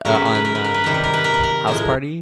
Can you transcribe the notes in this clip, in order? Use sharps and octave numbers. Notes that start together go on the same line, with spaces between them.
C#3 F#3 A3 A#4
B4
A#4
B4
A#4
B4
A#4
B4
C3 D#3 G3 A#4
B4
A#4
B4
A#4
B4
A#4
A2 F3 G#3 A#4
A#4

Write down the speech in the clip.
uh, on um, House Party.